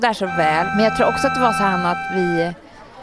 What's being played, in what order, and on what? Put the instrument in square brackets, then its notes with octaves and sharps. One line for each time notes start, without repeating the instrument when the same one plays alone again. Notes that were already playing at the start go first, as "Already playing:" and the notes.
[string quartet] E2 E6 [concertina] G5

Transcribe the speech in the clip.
det här så väl. Men jag tror också att det var så här att vi,